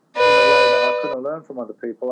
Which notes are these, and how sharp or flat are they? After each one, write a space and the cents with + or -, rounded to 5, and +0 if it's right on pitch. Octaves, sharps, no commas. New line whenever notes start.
B4 +0 D5 +40